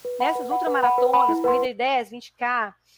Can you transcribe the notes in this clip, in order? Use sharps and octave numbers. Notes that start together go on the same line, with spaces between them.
B4
F#5 B5
B4
F#5 B5
B4
F#5 B5
B4
F#5 B5
E4
B4 F#5 C6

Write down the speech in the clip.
nessas ultramaratonas, corrida de 10, 20K,